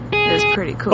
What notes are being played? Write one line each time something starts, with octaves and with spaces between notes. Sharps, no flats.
G#4
G#4